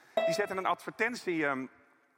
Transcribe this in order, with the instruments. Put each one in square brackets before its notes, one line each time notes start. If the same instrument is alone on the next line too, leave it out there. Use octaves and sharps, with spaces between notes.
[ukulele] E5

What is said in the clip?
Die zetten een advertentie um,